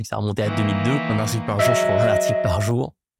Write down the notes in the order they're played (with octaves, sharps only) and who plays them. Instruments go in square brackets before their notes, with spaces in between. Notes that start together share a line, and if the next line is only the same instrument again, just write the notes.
[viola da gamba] D#3 E3 A#3
[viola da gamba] F#3 G#3 [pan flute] D#5 [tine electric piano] E5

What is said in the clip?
que ça remontait à 2002, un article par jour je crois un article par jour,